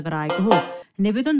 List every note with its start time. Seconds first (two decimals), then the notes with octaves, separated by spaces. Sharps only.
0.30 F3
0.51 F3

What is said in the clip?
गराएको हो। निवेदन